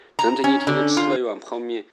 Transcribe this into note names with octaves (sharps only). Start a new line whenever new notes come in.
A#5
C#4
D3
F4